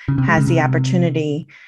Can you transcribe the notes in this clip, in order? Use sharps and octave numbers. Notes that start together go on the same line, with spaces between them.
C#3
C3
G#3
C#3
C3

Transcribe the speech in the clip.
has the opportunity